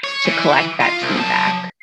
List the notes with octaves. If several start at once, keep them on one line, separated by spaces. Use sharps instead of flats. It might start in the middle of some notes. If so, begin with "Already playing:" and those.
C#5
E3
F4
C2
F#3 A5